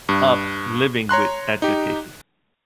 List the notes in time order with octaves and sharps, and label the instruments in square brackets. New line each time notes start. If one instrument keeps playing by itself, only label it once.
[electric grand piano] G2
C#5 A#5 C6 F#6
D#4 G4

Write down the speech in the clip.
up living with Edgar Cayce?